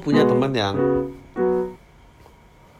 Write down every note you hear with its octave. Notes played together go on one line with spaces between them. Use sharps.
B2 G#3 B3 F#4
C#3 B3 F#4
F#3 B3 F#4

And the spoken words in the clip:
punya teman yang